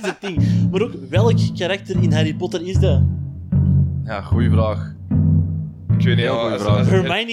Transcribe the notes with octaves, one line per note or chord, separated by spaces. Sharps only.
A2 F3 G#3 C#4
A2 E3 G3
A2 E3 G3
F2 C#3 F#3
F2 C#3 F#3
F#2 D#3 G#3 B3
F#2 D#3 G#3 B3
A2 E3 G3
A2 E3 G3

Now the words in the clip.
het ding. Maar ook, welk karakter in Harry Potter is dat? Ja, goeie vraag. Ik weet niet, Heel ja, goeie als, als het Hermione